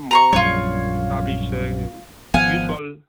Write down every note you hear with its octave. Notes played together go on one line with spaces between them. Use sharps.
A#5 C6 C#6
A#1 F#2 G3 F4 C#5
G#1 F3 B3 F5 F#5 G#5